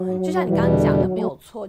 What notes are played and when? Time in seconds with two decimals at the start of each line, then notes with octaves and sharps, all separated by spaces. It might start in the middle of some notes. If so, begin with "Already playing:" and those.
Already playing: F#3
0.47 E2 B2 E3 G3
0.74 D3
1.01 F#3
1.17 A3